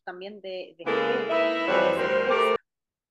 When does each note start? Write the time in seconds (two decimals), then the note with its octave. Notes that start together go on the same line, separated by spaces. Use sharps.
0.86 C#3 G#3 A#3 B3 E4 A4
1.30 D#4 E4 B4 E5
1.68 F2 E3 G3 F#4 C5 C#5
1.97 D2 G3 A#4 C5
2.29 A3 G4 A#4